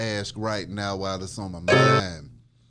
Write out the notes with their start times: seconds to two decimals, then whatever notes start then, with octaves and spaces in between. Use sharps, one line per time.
1.68 C3 A4 C5 C#5 D#5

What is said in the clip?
ask right now while it's on my mind.